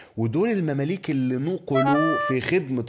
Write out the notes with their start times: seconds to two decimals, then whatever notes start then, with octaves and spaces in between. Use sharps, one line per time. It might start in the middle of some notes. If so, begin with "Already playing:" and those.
1.75 E5
1.84 C#4
1.94 D5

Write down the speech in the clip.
ودول المماليك اللي نقلوا في خدمة